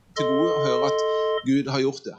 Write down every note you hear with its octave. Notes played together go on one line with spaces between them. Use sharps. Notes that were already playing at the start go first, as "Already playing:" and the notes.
A4 D#5 C6